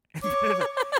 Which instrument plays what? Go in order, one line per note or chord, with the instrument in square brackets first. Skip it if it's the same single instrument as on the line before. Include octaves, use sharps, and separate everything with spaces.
[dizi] C#5 [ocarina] D6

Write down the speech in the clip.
Pero no,